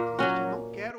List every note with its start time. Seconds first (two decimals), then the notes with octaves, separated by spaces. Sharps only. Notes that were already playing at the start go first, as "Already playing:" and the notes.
Already playing: A#2 A#3
0.19 F#3 C#4 F#4